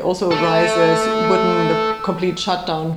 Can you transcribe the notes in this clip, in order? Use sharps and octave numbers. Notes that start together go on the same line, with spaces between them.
A4 E5